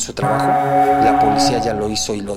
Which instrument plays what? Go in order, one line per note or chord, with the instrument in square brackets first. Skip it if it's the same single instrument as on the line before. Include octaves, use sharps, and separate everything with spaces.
[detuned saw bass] C#3 [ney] F#5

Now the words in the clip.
su trabajo. La policía ya lo hizo y lo